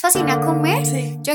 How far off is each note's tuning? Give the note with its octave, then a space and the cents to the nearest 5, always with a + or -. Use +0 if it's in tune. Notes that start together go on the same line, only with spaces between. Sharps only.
D3 +0 A#3 +0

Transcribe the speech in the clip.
fascina comer? Sí. Yo